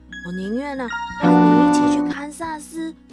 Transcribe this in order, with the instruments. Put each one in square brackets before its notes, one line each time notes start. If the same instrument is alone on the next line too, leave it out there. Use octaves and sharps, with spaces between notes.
[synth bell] G#6
A#5 F6 A#6
[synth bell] F3 B3 F#4 [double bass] D4